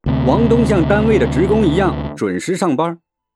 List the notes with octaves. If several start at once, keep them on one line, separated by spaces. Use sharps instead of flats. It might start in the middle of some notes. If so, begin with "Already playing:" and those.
D2 C3